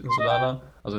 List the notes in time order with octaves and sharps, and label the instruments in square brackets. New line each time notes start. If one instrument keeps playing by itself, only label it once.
[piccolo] C6
D#5
G5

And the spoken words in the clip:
in Solana, also